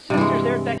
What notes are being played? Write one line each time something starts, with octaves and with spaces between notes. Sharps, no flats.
G2 C3 E3 G#3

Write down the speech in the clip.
sisters there at that